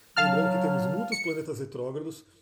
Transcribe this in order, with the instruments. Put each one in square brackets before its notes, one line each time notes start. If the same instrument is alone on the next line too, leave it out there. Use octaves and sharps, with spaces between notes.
[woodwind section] F#3 [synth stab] F5 A5 F6
[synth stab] C#7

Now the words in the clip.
Lembrando que temos muitos planetas retrógrados,